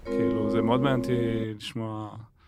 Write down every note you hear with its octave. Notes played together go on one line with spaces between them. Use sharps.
G#3 C4 F4 A#4 C#5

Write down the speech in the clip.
כאילו זה מאוד מעניין אותי לשמוע